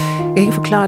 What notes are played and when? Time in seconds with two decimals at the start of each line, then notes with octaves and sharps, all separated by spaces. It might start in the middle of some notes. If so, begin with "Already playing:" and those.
Already playing: D#3 C6
0.19 F4
0.46 D#3